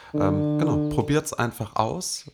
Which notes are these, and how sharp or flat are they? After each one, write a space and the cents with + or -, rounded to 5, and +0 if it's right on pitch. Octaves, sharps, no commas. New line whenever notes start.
D3 +30